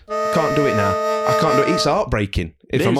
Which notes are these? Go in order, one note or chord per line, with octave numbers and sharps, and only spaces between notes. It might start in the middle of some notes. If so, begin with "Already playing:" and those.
A3 D#5